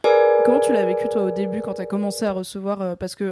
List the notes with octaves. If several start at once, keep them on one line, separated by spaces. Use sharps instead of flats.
G#4 A#4 B4 D5 G#5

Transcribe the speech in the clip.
Comment tu l'as vécu toi au début quand t'as commencé à recevoir euh, Parce que